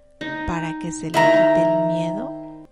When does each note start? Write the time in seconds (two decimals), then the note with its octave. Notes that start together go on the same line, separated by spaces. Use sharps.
0.21 D#4
1.14 D#3 D#4 E4 A#4 A#5